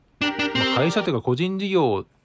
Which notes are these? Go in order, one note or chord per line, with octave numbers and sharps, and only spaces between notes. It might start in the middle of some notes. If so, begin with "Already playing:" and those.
D4 G4 A#4
D4
C4
A#4 D5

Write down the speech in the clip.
まあ会社というか個人事業